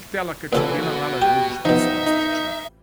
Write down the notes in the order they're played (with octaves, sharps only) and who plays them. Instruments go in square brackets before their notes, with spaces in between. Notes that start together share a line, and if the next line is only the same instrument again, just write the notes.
[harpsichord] A#2 C#3 A4 [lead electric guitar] E3 B4
[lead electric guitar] B3 F#4
[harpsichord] G4 G5
[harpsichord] B2 F3 [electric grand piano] D#4 [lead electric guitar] E5
[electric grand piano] D#4